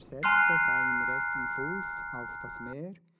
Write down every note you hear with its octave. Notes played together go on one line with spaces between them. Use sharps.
G#5 A#5 C6 F6 F#6 C7